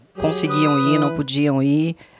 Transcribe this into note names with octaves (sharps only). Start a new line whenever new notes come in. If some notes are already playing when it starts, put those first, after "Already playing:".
F#3 G4 G#4
B4 D#6
E3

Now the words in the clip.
conseguiam ir, não podiam ir.